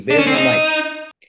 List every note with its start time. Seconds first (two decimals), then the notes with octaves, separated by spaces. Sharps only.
0.10 D4
0.18 C#4
0.27 C4
0.35 D#4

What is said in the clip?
busy? I'm like,